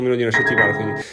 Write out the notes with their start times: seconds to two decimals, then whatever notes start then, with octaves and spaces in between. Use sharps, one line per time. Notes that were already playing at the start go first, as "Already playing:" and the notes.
0.34 A#6
0.46 G#6
0.58 A#6